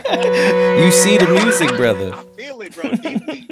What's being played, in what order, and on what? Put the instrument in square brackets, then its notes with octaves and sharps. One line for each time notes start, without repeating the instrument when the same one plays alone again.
[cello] F#3 B4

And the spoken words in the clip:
you see the music, brother. I feel it, bro, deeply.